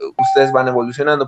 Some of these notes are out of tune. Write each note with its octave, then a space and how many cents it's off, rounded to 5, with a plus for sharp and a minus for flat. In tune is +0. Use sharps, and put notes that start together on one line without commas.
G5 -20